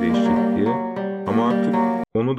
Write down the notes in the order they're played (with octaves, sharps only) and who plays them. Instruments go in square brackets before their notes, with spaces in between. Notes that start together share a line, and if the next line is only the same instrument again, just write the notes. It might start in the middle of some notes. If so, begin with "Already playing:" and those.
Already playing: [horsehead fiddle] A#3
[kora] G3 G#3
F#3
G3
F#3
G3
[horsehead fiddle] A#3
[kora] G3
[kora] F#3 [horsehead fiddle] A#3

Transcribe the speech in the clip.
değişecek diye. Ama artık onu